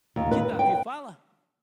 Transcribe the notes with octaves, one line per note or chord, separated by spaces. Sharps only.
D#2
B4
G5